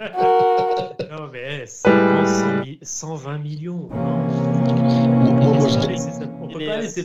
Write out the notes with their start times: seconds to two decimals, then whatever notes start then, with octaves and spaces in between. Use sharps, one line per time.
0.16 F#4 A#4
1.85 A2 G3 G#3 B4
3.93 C3 E3 A#3 C#4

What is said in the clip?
non mais 5 ans 100 mi- 120 millions non non. Moi, moi, moi, On peut je, pas laisser ça- on peut Et pas les- laisser